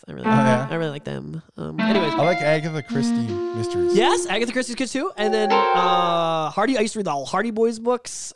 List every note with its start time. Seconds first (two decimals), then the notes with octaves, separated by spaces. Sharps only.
0.24 A3
1.79 A3
1.94 E4
2.23 F5
2.89 A#3
3.28 F4
5.17 F#4 C#5 G5
5.50 A4 A#4 C5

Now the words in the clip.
I really like. Oh, them. yeah? I really like them. Um, anyways. I like Agatha Christie mysteries. Yes, Agatha Christie's good too. And then uh Hardy, I used to read the all Hardy Boys books.